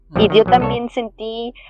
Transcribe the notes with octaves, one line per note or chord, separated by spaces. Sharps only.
A#1 F2 F3 G3
D#3
A#1 F#3
C2 A4 C#5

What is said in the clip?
Y yo también sentí